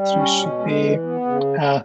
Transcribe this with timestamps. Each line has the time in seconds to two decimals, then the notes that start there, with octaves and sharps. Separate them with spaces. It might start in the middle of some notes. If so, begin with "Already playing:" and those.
Already playing: G3
0.13 C#4
0.36 B2
0.58 G#3
0.81 E3
1.03 B3
1.25 C#3